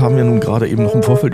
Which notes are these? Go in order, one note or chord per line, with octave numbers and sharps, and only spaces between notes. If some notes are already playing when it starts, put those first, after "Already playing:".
Already playing: A3
G#3
A3
G#3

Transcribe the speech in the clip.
haben ja nun gerade eben noch im Vorfeld